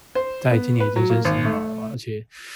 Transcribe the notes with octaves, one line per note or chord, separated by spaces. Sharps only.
C5
B3
B4
F#3
A#3
G#1
A3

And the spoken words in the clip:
在今年已经升息一码了嘛，而且